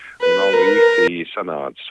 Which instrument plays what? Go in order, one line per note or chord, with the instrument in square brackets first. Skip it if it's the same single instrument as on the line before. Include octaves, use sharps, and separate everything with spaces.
[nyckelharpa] B4
A#4